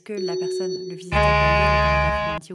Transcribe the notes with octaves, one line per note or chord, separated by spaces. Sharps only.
F#4
C#2 D3 G#3